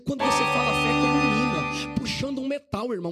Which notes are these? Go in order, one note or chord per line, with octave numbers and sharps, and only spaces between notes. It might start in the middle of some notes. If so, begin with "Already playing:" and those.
D2 B3 D4 G4 C#5 A5 A#5 D#6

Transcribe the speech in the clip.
Quando você fala fé, é como um imã, puxando um metal, irmão.